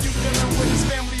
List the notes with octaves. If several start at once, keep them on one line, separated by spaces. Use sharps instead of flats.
C2 C3 B3
E3
C2 C3
E4
D2 D3
A2
B2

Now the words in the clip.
you dealing with his family